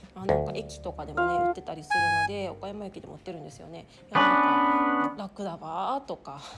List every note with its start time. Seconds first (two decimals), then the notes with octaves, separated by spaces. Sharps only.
0.29 D2
1.17 F4 F5
1.91 G#5
4.15 B3 C#4 D4 B4